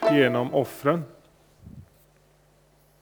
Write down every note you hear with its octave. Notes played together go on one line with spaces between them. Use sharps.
E4 A4 E5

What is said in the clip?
genom offren.